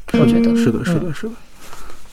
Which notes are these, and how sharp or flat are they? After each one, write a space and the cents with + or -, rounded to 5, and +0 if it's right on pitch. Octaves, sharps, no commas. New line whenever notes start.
A#3 -10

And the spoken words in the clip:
我觉得是的，是嗯的，是的。